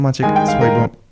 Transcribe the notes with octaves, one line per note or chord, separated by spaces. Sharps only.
G2 D#3 G#3 G#5
G5
F5
A#4